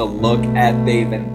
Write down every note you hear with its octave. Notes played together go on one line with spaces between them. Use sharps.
B2 A3